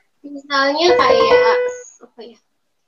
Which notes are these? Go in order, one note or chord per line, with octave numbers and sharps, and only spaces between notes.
B4
C6
C5
C6
B4